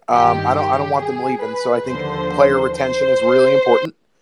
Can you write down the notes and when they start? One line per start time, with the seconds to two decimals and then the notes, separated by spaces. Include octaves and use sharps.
0.12 G2 D#3 G4
0.56 G4
1.00 G#4
1.43 B4
1.88 D#2 D3 F3 C5
2.76 C5